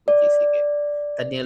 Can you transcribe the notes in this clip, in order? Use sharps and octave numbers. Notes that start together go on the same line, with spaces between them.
D5